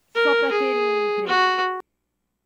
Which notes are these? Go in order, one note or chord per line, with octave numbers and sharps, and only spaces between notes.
A#4
G#4
F#4